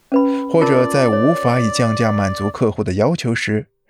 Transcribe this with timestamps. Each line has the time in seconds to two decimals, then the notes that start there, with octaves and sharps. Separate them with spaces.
0.12 C#4 B4 B5
0.61 F4 A#4 D5 A5
1.13 C#5